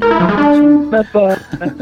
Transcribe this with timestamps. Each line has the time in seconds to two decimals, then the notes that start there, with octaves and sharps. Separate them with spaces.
0.02 A#4
0.11 E4
0.20 F3
0.29 G#3
0.38 D4